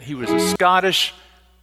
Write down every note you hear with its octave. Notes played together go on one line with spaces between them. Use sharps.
F#2 E4 G#4